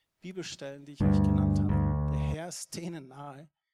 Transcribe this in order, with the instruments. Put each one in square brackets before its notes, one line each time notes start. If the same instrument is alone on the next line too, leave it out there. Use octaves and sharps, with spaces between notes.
[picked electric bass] D2 [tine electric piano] G2
[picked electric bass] D2